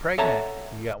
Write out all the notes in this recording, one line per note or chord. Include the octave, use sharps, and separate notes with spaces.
A4 C#5 E5 F#5 A5 A#5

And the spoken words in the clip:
pregnant, you got